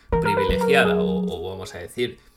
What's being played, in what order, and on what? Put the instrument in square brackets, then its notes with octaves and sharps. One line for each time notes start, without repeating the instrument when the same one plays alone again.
[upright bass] E3 [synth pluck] A#4
[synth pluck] A#4
B4
[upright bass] F#3
[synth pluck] A#4
G#4